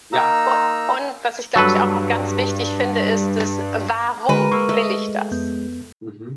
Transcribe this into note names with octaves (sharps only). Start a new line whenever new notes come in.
A#3 D#4 A#5 E6
G2 F#3 A4 B4
D3 G#3 F#4 A#4 B4
A#3 C#6 E6 F6
A3 D#5
F2 B3 G6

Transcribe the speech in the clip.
Ja. Und, und was ich glaube ich auch noch ganz wichtig finde, ist das, warum will ich das? Mhm.